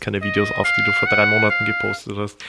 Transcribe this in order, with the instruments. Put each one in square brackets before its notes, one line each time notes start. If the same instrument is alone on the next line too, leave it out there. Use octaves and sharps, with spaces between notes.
[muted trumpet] D#5
F5
F#5
F5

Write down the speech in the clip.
keine Videos auf, die du vor drei Monaten gepostet hast.